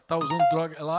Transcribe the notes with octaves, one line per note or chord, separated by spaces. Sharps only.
D#6
A#5
F5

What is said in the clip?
está usando droga, ela